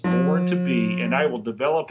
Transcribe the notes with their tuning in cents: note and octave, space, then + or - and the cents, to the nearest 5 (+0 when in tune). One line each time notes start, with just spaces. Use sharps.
F3 +45